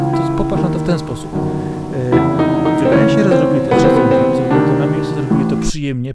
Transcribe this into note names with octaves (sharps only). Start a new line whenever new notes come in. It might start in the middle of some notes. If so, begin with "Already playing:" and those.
Already playing: C#2 C#3 E3 F4
E4
D#2 D#3
G1 F#2 D#3
F1 E2 C#3 E3 E4
D#4
D#4
C4
D2 C#3 E3 C#4
C4
C#2 C3 E3 B3
C4
B3
C4
D2 C3 D#3 D4
A1 A2 E3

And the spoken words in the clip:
to popatrz na to w ten sposób. E, wydaje się, że zrobili to z szacunkiem, zrobili to na miejscu, zrobili to przyjemnie,